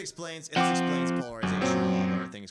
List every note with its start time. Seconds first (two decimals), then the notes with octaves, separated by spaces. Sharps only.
0.56 F3 C4 F#5 G5 D6
1.43 G1 F#2
1.61 A#2 F#3 C4